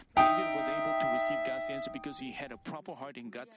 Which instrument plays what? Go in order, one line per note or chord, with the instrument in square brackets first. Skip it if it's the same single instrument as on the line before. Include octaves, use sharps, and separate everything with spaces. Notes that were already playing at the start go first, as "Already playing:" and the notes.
[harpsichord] D#4 [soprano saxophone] E5 [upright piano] G5